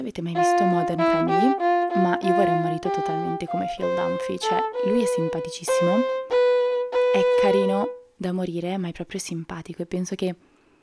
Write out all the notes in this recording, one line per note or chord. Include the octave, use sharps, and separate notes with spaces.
F4
E4
G4
F4
F4
F4
G4
F5
C5
A4
B4
C5
B4
B4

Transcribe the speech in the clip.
avete mai visto Modern Family, ma io vorrei un marito totalmente come Phil Dunphy, cioè lui è simpaticissimo, è carino da morire, ma è proprio simpatico e penso che